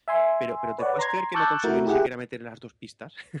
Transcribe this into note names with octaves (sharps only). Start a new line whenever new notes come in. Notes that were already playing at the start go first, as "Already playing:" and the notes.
E5 G#5 C6
B4 C#5 D5 F#5
A#5 C6 G#6
A5 C#6 D6 E6 F#6 G6
A3 E4 F#4 A#4
E4 G4 G#4 F#5